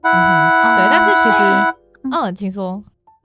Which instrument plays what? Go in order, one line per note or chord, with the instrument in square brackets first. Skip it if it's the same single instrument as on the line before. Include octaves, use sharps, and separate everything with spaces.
[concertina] E4 F#5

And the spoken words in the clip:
嗯哼，哦、对，但是其实，嗯，嗯，请说。